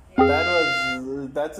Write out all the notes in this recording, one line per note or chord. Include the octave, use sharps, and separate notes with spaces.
F2 C4 G#4 F5